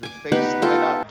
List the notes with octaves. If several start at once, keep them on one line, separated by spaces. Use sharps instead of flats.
G#5 D6
B3 D#4 G4 B4
F4 A4 G5